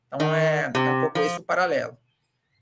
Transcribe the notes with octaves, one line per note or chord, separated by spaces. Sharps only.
D#3
C3
F3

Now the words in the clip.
Então é, é um pouco esse o paralelo.